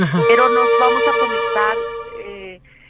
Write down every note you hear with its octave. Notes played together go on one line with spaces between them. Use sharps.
A#4 D5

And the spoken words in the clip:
pero nos vamos a conectar eh,